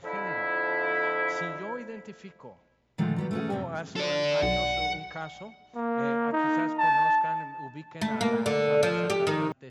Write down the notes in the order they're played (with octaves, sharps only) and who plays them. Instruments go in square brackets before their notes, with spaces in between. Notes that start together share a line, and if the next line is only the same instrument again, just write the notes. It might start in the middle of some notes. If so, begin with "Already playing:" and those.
[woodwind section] F2 D3 F3 E4
[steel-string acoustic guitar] A#2 D3 D#3 F3 G#3 A3
F#3 G3 B3
A3 C#4 G#4
F#2 A2 C3 C4
[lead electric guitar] A4 D5
[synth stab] B1 [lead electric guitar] F#5
[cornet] A#3
D#4
A5
[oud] A3
A#3
D3
F3
G4
D#3